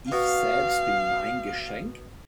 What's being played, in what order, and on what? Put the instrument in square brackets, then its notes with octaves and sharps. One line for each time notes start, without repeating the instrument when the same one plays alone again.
[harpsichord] B2 [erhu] F5